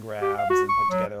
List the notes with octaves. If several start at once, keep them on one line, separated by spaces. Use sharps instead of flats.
G4
F5
F#4
C#6
F#3